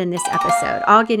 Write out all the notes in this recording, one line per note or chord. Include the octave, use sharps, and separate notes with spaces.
B5
G5
D6
A#5
F5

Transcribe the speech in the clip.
in this episode. I'll get